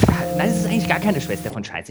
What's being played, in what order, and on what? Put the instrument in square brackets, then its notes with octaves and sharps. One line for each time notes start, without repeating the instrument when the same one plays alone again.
[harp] D#2 F3